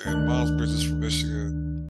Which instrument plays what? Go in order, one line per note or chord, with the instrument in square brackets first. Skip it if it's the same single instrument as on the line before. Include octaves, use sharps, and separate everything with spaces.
[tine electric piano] D2 D#3 D4 F#6